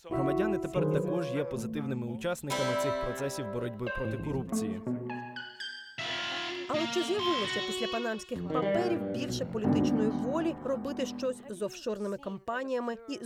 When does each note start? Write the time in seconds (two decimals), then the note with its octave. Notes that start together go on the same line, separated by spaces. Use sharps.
0.10 A#1 E4 F#4 E5
0.76 D3 D#3 F#3 G#4 B4 C5
1.04 F4 B4 C#5
1.52 G#1 A3
2.50 G3 C4 E4
3.87 C5
4.05 A2
4.20 A1
4.31 F2
4.52 A3
4.87 B2
5.10 G#5
5.36 F#6
5.60 G6
5.99 F4 E5
6.75 A#3
7.18 B1 C6
7.45 F#4
8.36 F2
8.50 D#3
8.62 G3
8.75 A#2
8.90 G2
9.14 B2
9.28 B1
9.42 F1
9.64 G#1 D#2 B2 D3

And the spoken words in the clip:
Громадяни тепер також є позитивними учасниками цих процесів боротьби проти корупції. Але чи з'явилося після панамських паперів більше політичної волі робити щось з офшорними компаніями і